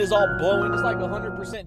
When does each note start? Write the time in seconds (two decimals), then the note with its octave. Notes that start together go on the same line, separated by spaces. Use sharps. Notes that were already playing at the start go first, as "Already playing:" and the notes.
Already playing: A#2 F#3 G#6
0.15 F6
0.20 F#3 F#6
0.51 A#2 F6
0.62 D#6
0.73 F6
0.82 F#3
1.14 A#2